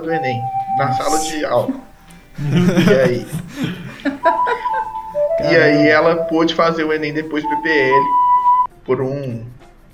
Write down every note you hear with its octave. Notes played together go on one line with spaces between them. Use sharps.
G5
B5
A5
B5
B5
A5
D5
E5
D5
E5
A5
B5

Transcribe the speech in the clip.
do Enem, na sala de aula. e aí? E aí ela pôde fazer o Enem depois do PPL por um